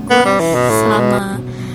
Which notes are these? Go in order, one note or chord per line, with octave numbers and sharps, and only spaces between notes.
B3
G3
E3
B2
A2
B2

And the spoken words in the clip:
gue selama